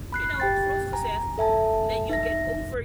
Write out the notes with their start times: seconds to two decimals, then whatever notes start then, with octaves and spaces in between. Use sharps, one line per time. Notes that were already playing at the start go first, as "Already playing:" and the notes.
0.12 B5 F#6 C7
0.40 G4 G5 A6
0.93 G#5 A#5
1.38 A4 E5 G#5 A5
2.09 D#4 E5 A#6